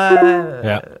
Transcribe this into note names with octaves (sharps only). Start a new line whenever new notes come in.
F#4
F5
F4